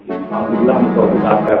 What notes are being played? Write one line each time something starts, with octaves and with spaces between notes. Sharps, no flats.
F#3 A3
E3 G#3
F#3 A3
E3 G#3
D#3 F#3
E3 G#3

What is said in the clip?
Alhamdulillah musuhku sabar.